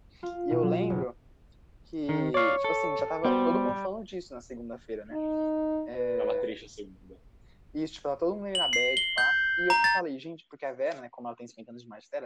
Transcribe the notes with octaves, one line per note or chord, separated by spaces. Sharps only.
F4
B2
F#3
F#1
D#3
C#5 D5 F5 C#6
A4
G3 B3 F#4 C5
D#4
B4
F#7
C7
G7
G6
A#5
A6